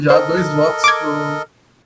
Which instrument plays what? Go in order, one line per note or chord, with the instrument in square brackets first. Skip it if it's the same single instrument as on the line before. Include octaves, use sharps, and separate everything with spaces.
[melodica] A4 A#4 D#5 [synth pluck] C5
[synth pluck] D6 G#6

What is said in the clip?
já, dois votos pro